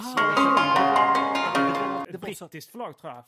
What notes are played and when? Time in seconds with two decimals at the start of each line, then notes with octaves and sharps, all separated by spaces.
0.17 G#3 C#6 F6
0.37 C#4 C6 D#6
0.57 F4 G#5 C6
0.71 G#5
0.76 C#3 F#5 A#5
0.96 G#3 G#5 C6
1.15 C#4
1.35 F4
1.55 C#3
1.75 F4